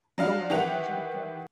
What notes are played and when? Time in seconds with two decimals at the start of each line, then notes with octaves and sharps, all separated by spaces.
0.18 F#3 D4 F5
0.50 D#3 E3 E4 G4 F#5 F7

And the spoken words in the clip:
dans la langue majoritaire.